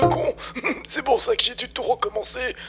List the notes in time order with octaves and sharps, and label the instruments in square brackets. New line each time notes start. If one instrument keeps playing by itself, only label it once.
[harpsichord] G#2 F4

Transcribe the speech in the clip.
con. C'est pour ça que j'ai dû tout recommencer